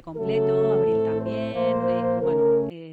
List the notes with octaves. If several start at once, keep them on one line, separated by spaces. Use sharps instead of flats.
C#3 F#3 A3 A4
A2 A3 C4
C5
A#2 F3 A#3 C5
C#3 A3 C#4 A#4